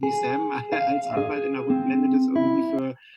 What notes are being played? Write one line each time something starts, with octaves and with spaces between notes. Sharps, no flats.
G#4
F5
G#4
C4
E4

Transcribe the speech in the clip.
wie Sam als Anwalt in der Rückblende das irgendwie für